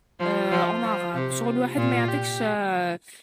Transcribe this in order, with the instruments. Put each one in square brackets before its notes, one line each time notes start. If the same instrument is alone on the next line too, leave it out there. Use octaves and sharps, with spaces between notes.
[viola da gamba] F3 [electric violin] F4
[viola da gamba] F3
F3
[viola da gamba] C3 [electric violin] G4
[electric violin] F4
[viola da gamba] A#2 [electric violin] F4
[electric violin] G4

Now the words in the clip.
en arabe شغل واحد ما يعطيكش آه،